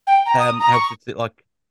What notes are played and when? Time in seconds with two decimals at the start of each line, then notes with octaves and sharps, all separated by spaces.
0.07 G5
0.26 A#5
0.39 D#6
0.59 A#5
0.73 C#6